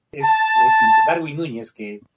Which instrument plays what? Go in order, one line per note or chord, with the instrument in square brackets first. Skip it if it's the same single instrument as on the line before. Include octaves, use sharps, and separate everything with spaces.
[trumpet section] A5